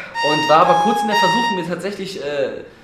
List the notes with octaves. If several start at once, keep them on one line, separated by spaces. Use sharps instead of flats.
A#5
G#5
A#5